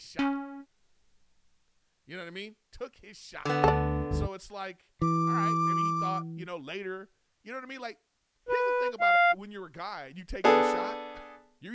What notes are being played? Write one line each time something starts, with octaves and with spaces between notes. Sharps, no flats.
C#4
D3 B3
D2 D4 A4
G1 D2 G#2
E3 D6
B4
F5
B3 D4 G#4 A4